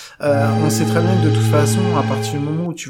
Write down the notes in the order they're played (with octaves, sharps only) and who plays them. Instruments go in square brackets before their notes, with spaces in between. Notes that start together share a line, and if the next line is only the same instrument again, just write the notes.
[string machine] A2 G#4 G5